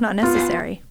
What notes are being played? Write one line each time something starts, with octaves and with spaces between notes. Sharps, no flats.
B3 F4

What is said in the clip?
not necessary.